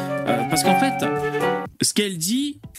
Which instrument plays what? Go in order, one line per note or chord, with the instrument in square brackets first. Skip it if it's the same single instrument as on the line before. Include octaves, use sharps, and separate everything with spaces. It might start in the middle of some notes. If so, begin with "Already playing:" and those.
Already playing: [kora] C#3 F#3 C#4
[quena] D5
[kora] C#3 [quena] F#5
[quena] G5
F#5
[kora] F#3 C#4 [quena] G5
[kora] D3 [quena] A4
[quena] A4
A4
[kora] F#3 C#4 G4 [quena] B4